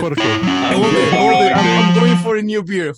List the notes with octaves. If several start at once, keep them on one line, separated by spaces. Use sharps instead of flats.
E4 C#5
F#3 C#4
C#4 G#4
F#5
F3 A5